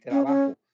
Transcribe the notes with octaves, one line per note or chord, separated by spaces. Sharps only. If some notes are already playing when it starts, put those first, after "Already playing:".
C#4
C#4